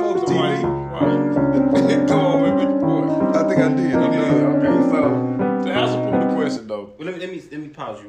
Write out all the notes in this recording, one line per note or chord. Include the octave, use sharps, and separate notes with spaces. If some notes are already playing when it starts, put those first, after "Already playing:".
Already playing: F4 F#4
F#4
C#3 F3
F4
C#2
C#3 F#3 A#3 D4
C#2 C#4
C4
C#3 F#3 A#3 C#4
C#4
D4
D#3 C#4
C#4
G3
C4
D4
D#3 E4
D#4
G3 C4
D#4
D3 C4
F3 A#3 D4 D#4
D3 D4
C#4
F3 A#3 D4
C4
B2
G3 B3
B2 D#4
G3 B3 C4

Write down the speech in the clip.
folks The TV. white- Right. Come on, man. Make your point. I think I did. I'm You did. done. Okay, so to answer Paul the question though, Well, let me let me let me pause you